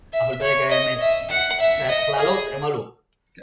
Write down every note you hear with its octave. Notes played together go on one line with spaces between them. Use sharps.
E5
C#5
D#5
E5
F#5
E5
D#5
G#4